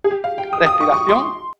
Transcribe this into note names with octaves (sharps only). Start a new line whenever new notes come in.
G#4
G4
F5
G5
D#6
D#6
C#6
C#6
C6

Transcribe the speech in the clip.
Respiración